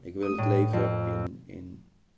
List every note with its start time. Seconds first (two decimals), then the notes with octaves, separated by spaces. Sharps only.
0.22 D#6
0.38 A2
0.73 F2